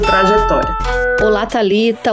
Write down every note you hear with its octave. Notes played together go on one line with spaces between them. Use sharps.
A4
B3